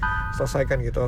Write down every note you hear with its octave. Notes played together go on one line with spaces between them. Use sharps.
A5 B5 D#6 F#6 G6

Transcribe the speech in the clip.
selesaikan gitu?